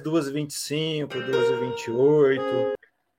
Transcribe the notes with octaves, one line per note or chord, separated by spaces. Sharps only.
G3 C4
A#4
C4 C#4 G#4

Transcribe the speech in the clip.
2,25, 2,28.